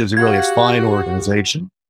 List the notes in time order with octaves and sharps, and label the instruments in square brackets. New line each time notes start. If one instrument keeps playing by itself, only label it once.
[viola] F#4 F#5 [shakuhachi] G4 [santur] F5 B5 [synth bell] G#6